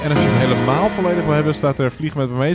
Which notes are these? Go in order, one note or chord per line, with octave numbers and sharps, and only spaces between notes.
G#2 F3